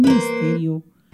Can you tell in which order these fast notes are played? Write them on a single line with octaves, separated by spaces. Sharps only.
B4 A#3 C5